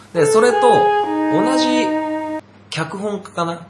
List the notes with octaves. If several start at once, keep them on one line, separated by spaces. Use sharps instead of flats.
A4
G#4
D#4